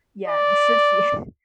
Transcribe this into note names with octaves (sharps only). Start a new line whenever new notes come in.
D5